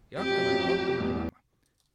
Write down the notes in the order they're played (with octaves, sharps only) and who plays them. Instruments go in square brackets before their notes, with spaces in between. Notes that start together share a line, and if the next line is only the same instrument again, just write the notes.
[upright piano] F2 [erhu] G4
[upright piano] F#2
F2
F2
E2